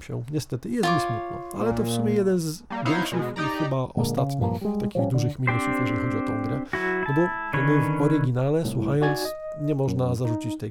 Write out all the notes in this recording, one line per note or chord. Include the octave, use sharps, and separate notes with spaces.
F4 C#5 D6
A#2
G3 A#3
B3 D#4 E4 C5 C#5 F5
B2 G#3
D#4 G4 D5 A#5
A#2 D3 G#3 A#3
C#3
G2 A#2 F3 A#3
G3 G#3
F3 G3 C#4
D3
C4 D4 G4 C5
F#3 E4 F#4
E4 A5
D3 D#3 C#4 B4 C#5
C2 A2
D#4 F#4 D5 G#5 G#6
D#5
F#2
D#4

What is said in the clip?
się, niestety, jest mi smutno, ale to w sumie jeden z większych i chyba ostatnich takich dużych minusów, jeżeli chodzi o tą grę, no bo jakby w oryginale, słuchając, nie można zarzucić tej